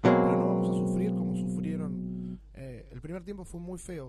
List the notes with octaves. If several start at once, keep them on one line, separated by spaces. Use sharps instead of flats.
B2 F#3 G#3 A#3 C4